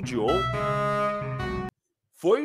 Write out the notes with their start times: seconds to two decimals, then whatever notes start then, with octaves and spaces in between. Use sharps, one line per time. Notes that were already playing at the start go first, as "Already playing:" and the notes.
0.03 B2 B3
0.28 B1 E5
0.53 C#3 G#3
1.21 C3
1.39 F1 C2 A3 F#4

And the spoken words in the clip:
de ontem foi